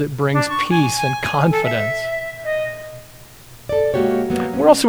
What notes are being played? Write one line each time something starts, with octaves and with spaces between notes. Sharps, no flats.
D4
C#6
G#5
G#5
A4
E5
D#5
A4 D5
G#3 A#3 F#4 G4 C#5
F#3 A#3 B3
C#4